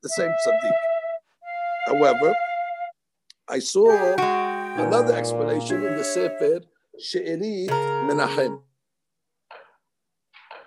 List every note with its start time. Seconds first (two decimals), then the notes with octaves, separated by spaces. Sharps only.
0.10 E5
1.43 F5
3.86 G4 G#4 E5 G#5
4.18 G#3 F#4 G5 D7
4.77 A#2 D#4 B4 G#5
5.69 D4 G4 C#5 E5 G#6
7.68 C#3 A#4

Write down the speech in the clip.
the same tzaddik. However, I saw another explanation in the Sefer She'erit Menachem.